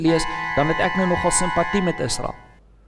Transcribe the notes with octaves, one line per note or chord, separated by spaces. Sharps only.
F#5 G#5 A5 B5 C6